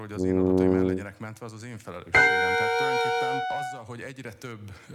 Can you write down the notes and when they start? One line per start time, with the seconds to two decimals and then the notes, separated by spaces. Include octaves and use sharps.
0.17 F#2
2.15 A#4 F#5 F#6 G6 C7